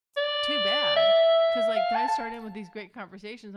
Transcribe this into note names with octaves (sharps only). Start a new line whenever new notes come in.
D5
E5
F5
A5
A5